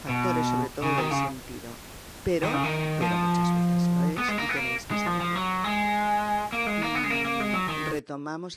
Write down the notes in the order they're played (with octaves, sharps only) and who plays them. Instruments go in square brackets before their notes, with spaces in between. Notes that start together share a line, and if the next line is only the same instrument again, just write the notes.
[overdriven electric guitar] B2
C#3
D#3
C#3
D#3
C#3
D#3
F3
B3
G#3
A#3
B3
A#3
G#3
F3
F3
F#3
G#3
A#3
G#3
A#3
B3
G#3
A#3
A#3
G#3
F#3
D#3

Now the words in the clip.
factores, sobre todo del sentido. Pero, pero muchas veces lo es y tenéis que saberlo. Mm, retomamos